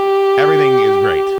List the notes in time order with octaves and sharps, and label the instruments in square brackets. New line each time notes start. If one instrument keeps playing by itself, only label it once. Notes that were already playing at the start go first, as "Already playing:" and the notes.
Already playing: [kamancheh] G4